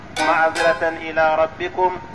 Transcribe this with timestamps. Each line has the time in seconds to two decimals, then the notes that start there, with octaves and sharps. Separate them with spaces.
0.16 B3 D#4 G4
0.55 G4 C5 F5 G#5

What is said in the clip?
معذرة إلى ربكم